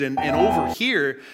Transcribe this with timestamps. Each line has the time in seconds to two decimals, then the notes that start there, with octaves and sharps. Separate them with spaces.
0.17 E2 G5
0.29 E5
0.33 E2
0.39 G5
0.51 G#5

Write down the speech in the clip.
and, and over here,